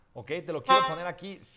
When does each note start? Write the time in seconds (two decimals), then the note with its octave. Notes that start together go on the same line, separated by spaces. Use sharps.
0.69 C4